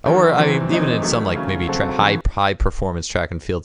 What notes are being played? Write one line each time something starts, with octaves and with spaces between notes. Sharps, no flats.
E2 D#3 F#3
C3 E3 C4
F#2 E3 C4 D#4
D#3 F#3 A3
C#3 F#3 C#4
C#3 F#3 C4 F#4 A4
C#3 E3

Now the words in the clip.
Or I mean, even in some like maybe tra- high high performance track and field